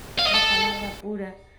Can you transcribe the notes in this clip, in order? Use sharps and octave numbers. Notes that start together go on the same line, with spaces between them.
F5
D#5
A4